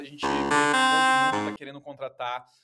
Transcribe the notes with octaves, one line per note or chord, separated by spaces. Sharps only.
C#2
D3
C4
G#2